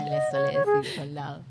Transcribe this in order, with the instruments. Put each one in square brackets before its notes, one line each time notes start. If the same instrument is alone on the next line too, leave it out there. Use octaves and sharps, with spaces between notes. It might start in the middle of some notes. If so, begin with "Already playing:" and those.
Already playing: [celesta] F#5
[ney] D#5
C#5
C#5
G#4